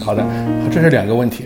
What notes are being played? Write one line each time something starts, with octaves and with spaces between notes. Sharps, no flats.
A#2
D#4